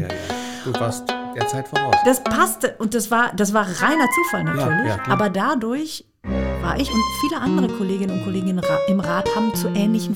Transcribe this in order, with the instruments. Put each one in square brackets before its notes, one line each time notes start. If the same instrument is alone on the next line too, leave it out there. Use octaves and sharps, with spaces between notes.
[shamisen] D#4
B3
B3
B3
G#4
G#4
G#5
A3
[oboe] B3
B5
C6
G#5
D4
D#5
G#5
A#5
C4
D6
[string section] C2 C#5
C6
[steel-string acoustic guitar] F#3
A#3
D#4
C#5
D4
A#4
F3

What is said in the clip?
Ja, ja. Du warst der Zeit voraus. Das passte und das war, das war reiner Zufall natürlich. ja, klar. aber dadurch war ich und viele andere Kolleginnen und Kollegen im Ra- im Rat haben zu ähnlichen